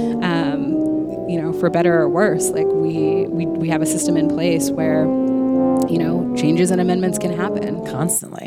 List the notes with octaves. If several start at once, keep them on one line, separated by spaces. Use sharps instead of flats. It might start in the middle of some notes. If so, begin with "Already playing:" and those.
Already playing: D#2 D3 F#3 A#3
D#2 D3 G3 C#4
C#2 B2 G3 D#4
B1 B2 G3 E4
G1 G2 D3 G3 F#4
A1 G#2 E3 F4
E2 C3 E3 G3 F#4
A1 G#2 F3 G4
A1 A2 E3 G4
G1 F#2 D#3 F#3 E4
G1 F#2 D3 D#4
F2 D3 G3 D4
F#1 E2 C3 C#4
G#1 G2 E3 G3 C4
A#1 A2 F#3
G1 F2 D3 F3
F#1 F2 C#3 B3
C#2 B2 F#3
G#1 F#2 C#3 A#3
D2 C3 F3 G#3
A1 G2 D3 G3 G#3
D2 C3 D#3 F#3 A3